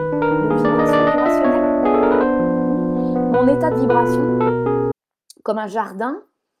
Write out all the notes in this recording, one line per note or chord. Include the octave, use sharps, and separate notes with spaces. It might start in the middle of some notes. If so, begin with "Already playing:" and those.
Already playing: D#3 B4
D4
A#4
D#3
A#3 G#4
D4 D5
D#5
D4 D5
D4 D#5
D#5
F4 E5
B3 C#5
D4
B3 G#4
A4
D4 A#4
B4
B3 C5
F3
B3
F3
B3
B3
B2 B4
B2
B2 A4
F4 B4
B2
B2
A4
B2 A#4
C#4 G#4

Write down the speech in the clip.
de vibration, vibrationnel. Hmm? Mon état de vibration comme un jardin.